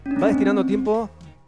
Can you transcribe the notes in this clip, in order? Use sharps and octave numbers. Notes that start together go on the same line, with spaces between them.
C#4
D4
A3
C4